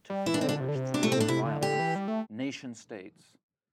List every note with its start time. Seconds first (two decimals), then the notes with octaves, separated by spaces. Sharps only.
0.10 G3
0.26 E3 E4
0.34 D4
0.41 D3 C4
0.49 D4
0.60 C3
0.68 D3
0.75 C3
0.94 D4
1.03 A3
1.12 C4
1.18 A2 D4
1.28 C3 E4
1.45 D3
1.61 D3 G4
1.79 E3
1.96 G3
2.08 A3